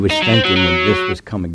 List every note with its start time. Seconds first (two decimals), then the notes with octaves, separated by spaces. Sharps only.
0.11 D#4
0.22 F#3
0.34 C4
0.45 F#3
0.56 F#3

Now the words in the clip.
was thinking when this was coming